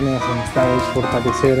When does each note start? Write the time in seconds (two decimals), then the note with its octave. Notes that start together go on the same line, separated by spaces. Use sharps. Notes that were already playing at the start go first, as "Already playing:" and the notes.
0.20 D#4 E4 B4 D#5 B5 D6
0.37 G#5
0.55 E4 F4 C5 D#5
1.03 C4 D4 C5 D#6
1.27 F4 F#4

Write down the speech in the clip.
nuevas amistades, fortalecer